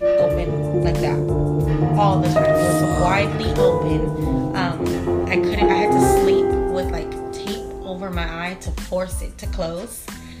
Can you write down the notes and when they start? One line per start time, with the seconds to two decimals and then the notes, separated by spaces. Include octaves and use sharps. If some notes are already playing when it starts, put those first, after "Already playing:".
Already playing: F3 D5
0.19 D3
0.47 D2
0.73 F3
1.01 D3
1.28 D2
1.55 D#3
1.82 D#2
2.09 D#2
2.36 D#3 D#5
2.64 D#2
2.90 D#2
3.18 D2
3.45 D2
3.58 B4
3.71 D#3
3.99 D#3
4.26 C3
4.53 C3
4.80 F2
5.07 F2
5.35 F3
5.61 F3 G#4
5.89 C3
6.01 G4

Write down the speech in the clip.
open like that all the time it was Fuck. widely open um I couldn't. I had to sleep with like tape over my eye to force it to close.